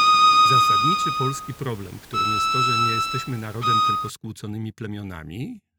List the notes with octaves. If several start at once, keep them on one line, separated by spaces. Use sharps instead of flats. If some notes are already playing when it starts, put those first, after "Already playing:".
Already playing: D#6
E6
D#6